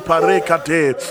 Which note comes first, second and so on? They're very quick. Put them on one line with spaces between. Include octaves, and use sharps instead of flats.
B4 A4 G5